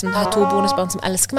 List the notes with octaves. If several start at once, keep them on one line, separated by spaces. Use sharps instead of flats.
A#4
G#3
F#3
A3
C#4